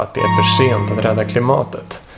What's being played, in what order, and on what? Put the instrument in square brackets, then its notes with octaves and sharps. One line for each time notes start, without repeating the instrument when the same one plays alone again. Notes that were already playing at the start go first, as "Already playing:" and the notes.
[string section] G#2 F3 A#5 C#6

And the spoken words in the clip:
att det är för sent att rädda klimatet.